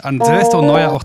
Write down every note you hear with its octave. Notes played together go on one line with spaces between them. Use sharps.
A#3
A#3
D4
G5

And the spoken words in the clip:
an Silvester und Neujahr auch